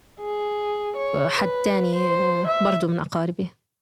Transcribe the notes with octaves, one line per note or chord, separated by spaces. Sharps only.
G#4
C#5
B4
C5
E5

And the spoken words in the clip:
حد تاني آه، برضو من أقاربي.